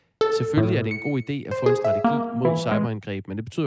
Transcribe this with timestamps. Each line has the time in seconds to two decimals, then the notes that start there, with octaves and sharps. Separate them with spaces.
0.21 A4
0.57 A2
0.91 C#7
1.51 C5
1.66 G#4
1.84 E5
2.04 A#3
2.45 E3
2.72 G#3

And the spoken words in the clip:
Selvfølgelig er det en god idé at få en strategi mod cyberangreb, men det betyder